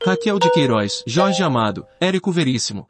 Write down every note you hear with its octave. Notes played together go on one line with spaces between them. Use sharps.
A#4
B4 A#5 F#6
C5 D#5 G5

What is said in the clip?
Raquel de Queiroz. Jorge Amado. Érico Veríssimo.